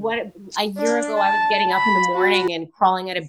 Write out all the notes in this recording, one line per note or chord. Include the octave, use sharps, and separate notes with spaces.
D4
A5
B5
F#4